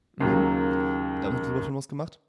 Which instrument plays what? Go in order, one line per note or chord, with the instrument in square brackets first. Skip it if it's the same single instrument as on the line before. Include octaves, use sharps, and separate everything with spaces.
[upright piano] D#2 C#3 F#3 A#3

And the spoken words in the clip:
Und da haben sie super Film gemacht.